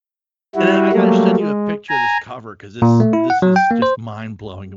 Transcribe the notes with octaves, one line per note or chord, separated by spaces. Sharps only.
G3 E4 F#4
F#3 G3 A3 A#3
G#3
G#5 A#5
A#2
A3
E4
F#5
F#3
G5
A#3
C5